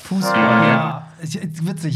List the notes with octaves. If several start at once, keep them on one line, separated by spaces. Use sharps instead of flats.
C4 F4 A#4 D5
A2
A2
A2